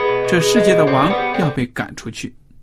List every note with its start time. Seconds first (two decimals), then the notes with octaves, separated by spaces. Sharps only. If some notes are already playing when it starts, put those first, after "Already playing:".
Already playing: G#3 B3
0.08 B2
0.24 B2
0.39 G#3
0.56 G#3
0.71 B2
0.87 D3 C4
1.02 G3
1.10 B3
1.18 G3
1.34 D3 C4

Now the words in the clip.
这世界的王要被赶出去。